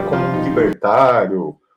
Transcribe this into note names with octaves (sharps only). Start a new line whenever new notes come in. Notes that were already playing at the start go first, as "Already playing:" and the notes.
Already playing: G2 D3 F3 G3 G4
F3 F4
D#4
D#3 A3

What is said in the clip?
como um libertário